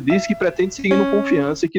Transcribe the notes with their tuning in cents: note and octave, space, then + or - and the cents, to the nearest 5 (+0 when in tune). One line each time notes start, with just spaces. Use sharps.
E5 +30
C#4 -5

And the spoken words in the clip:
diz que pretende seguir no confiança e que